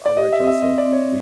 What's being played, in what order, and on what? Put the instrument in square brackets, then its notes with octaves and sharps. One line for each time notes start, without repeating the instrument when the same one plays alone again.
[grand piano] D5
[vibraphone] G4 [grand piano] D#5
[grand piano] E5
[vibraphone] C4 [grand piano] D#5
[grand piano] E5
[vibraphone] C4 [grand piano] D#5
[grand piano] D5
[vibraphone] C4
[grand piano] C#5